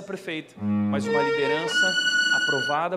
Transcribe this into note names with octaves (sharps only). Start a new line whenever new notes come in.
G#2
A#4
F#6